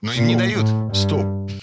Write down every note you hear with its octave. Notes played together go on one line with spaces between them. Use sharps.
A#2
A2
G2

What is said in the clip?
Но им не стоп, дают. Стоп.